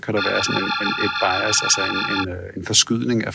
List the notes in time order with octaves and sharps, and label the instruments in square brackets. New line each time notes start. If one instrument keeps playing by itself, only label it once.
[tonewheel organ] G#5 A5 D6 F6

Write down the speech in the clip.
kan der være sådan en, en, et bias, altså en, en, øh, en forskydning af